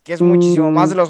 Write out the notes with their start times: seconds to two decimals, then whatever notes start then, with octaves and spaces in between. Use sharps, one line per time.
0.20 F3
0.56 D#3